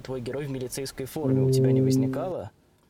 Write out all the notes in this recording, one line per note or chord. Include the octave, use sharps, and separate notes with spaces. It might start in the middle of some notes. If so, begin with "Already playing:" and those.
C3